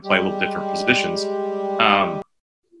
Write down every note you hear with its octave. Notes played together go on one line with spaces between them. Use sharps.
G3 G#3 G4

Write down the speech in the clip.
play a little different positions. Um,